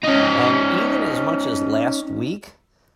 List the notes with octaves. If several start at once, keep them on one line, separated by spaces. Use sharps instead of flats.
C#4 D#4